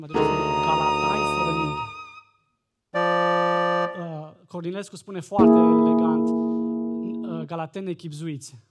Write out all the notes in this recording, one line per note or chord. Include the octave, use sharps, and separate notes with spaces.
D2 D3 D#3 G#3 A#5 D#6
F3 D5
A#3 E4 G#4